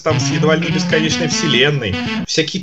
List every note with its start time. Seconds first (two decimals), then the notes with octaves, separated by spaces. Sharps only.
0.10 B2
0.21 C#3
0.31 E3
0.71 F#3
0.91 A3
1.12 B3
1.32 A3
1.93 B3
2.06 A3